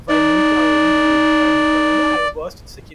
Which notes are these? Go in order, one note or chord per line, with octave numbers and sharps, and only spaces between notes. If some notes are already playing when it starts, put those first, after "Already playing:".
D#4 D5